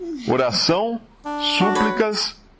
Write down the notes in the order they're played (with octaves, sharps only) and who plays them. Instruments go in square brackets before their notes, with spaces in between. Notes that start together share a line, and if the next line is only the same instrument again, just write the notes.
[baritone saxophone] D4
[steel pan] F#4
[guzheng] B4 C#5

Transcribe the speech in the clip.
oração, súplicas